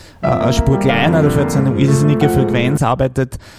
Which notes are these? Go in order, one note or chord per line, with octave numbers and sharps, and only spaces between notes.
F2 E5
A#3
A#3
G3
D3 F5
F2
D3
A#3
G#2
F3
A3
A3
F3 F#5
G#2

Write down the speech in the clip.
eine Spur kleiner, dafür hat sie eine irrsinnige Frequenz, arbeitet